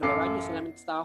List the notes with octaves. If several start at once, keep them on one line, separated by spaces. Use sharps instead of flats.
A1 F#2 A4 F5 D6 C7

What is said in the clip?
rebaño y solamente estaba